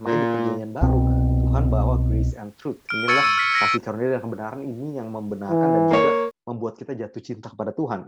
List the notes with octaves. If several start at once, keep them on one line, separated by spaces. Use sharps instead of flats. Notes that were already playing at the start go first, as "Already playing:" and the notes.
A#2
C2 B2 C4
F6 D7
C#6 E6 G#6 A6 C#7 D#7
E6 D#7
F6 B6
G#6 A#6 B6 D7
E3
A#3 C#5